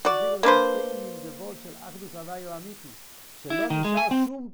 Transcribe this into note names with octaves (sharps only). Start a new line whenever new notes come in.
F#4 D5
A#3 D4 B4 C5
E4
D#3
G#3
G#5
C4